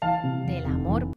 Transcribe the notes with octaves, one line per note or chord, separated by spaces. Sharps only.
E3 F5 A5
C3
E2
F1
E3